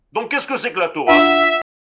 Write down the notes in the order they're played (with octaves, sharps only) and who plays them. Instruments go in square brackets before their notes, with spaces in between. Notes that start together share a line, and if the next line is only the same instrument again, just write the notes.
[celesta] D4 F4 F#5 [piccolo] E5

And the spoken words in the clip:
Donc, qu'est-ce que c'est que la Torah?